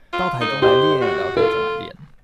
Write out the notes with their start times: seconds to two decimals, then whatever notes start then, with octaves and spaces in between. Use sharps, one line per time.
0.13 F4
0.41 D#4
0.62 G4 C5 D#5
1.02 F#4
1.37 F4 A4